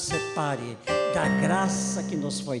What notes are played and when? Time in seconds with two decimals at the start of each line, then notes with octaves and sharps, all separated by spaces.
0.11 G4 A5
0.87 D4 G4 C5
1.22 C2 A#5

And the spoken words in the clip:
separe da graça que nos foi